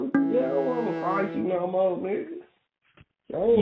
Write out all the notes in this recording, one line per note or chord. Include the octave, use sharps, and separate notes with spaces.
E3 C#4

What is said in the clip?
Yeah, yeah, I don't want to fight you no more, nigga.